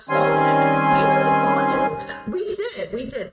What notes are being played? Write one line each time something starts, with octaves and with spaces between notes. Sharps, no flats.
D#3 G3 C4 C#4 G#5 C6